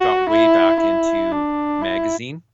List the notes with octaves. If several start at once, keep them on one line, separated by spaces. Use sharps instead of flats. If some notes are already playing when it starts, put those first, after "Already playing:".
Already playing: F#4
E4
E4
D4
E4